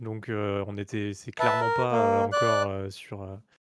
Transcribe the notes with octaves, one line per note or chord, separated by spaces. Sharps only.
B4 E5 A5
A#4
A#3
D5 F#6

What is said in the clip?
Donc on était, c'est clairement pas encore sur,